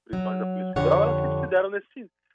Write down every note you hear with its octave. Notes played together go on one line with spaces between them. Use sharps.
F#3
F2 D3 G4 C#5 F#5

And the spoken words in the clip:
prisões da Polícia Federal, elas sempre se deram nesse,